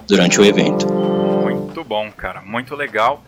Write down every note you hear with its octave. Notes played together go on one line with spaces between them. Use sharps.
D3 F3 G3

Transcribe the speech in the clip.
durante o evento. Muito bom, cara, muito legal.